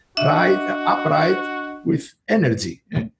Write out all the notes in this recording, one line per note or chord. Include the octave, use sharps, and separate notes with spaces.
D4 F#4 D#5 E5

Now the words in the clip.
right, upright with energy.